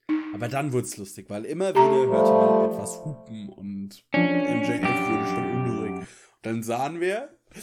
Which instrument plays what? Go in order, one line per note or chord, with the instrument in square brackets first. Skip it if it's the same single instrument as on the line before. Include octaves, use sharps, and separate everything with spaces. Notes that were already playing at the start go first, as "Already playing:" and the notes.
[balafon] D#4
[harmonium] A3 [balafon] G4 A#5
[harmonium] F3 G3 A3
[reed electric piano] F3 D4 [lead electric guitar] C#4
[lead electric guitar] F#2 G4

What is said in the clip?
Aber dann wurd's lustig, weil immer wieder hörte man etwas hupen und MJF wurde schon unruhig. Und dann sahen wir